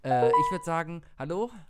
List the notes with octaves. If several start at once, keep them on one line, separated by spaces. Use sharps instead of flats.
F#5
A#4
B5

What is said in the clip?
Äh, ich würde sagen, hallo,